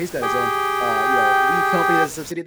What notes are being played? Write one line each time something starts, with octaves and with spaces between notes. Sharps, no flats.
G4 G#4 G5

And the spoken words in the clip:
He's got his own, uh, you know, weed company that's a subsidiary.